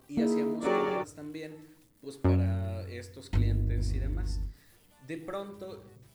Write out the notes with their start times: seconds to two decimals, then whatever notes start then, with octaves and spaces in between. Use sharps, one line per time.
0.17 A#3 D#4 E4 G#4
0.63 F#3 C#4 G4 G#4 A#4 D5
2.24 F#2
3.33 G1 D#2